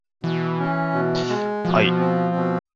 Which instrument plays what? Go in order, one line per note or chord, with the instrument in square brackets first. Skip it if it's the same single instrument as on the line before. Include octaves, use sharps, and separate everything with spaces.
[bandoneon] B2 [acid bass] E3
[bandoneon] C#4
B2
G#3
[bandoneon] B2 [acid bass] F3
[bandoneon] C4
B2